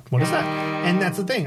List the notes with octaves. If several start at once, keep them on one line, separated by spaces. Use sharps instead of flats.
D#3 G3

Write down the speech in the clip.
what is that?" And that's the thing.